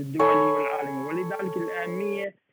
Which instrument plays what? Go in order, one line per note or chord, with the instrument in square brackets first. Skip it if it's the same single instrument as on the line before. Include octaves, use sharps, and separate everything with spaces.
[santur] A4 C#5 G#5 B5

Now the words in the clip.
الدولي والعالمي. ولذلك الأهمية